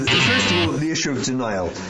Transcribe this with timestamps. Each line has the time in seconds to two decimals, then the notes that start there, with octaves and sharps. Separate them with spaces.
0.08 A#2
0.14 F3
0.20 C3
0.26 G2